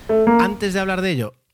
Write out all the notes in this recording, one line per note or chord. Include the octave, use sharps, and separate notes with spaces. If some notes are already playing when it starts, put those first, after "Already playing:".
A3
A#3